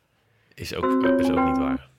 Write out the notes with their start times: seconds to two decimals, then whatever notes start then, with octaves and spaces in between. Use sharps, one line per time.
0.83 C4 F#4 C5 E6
1.03 F4 C#5
1.25 G#5
1.37 B4 G5 C6